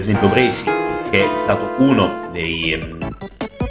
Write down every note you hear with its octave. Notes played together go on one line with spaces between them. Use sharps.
C2 F2 A#3 G5
D#3 E3 F4 G#4 F6
A3 D#4 B4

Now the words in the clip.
esempio Bresi, che è stato uno dei, ehm,